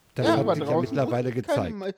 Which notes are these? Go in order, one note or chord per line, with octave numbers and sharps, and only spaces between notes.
A2 E3 A3